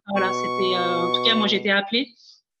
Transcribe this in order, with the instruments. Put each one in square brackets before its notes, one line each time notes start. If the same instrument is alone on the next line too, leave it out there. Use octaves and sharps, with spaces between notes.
[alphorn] B2 [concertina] C#6